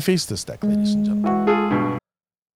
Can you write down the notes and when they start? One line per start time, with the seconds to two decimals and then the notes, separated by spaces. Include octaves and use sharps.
0.63 G#3
1.24 E3 F#4
1.47 F4 G#4 A4
1.70 G2 B2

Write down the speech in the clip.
faced this deck, ladies and gentlemen.